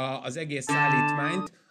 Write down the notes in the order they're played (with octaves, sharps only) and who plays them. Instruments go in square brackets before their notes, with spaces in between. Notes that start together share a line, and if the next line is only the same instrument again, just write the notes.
[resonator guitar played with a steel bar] D3 [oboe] A5
[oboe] D#6